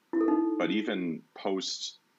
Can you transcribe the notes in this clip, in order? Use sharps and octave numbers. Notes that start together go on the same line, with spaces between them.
E4
A4
D#4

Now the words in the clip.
but even post